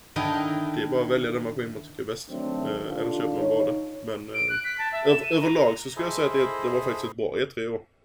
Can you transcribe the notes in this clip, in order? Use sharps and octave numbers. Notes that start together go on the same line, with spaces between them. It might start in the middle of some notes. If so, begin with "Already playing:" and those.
D3 D#3 D#4 E4 D#5 G5
D3 D#3 F#3 A3 C4 D4
D3 D#3 D4 F4 G4 A4
D#4 C#5
D7
F#6
B6
A5
E5
E7
D#7
A#5
E4 G#4 A4 C5 D#5 B5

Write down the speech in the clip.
det är bara att välja den maskin man tycker är bäst. Eh, eller köper man båda. Men eh, över, överlag så skulle jag säga att det, det var faktiskt ett bra E3 år.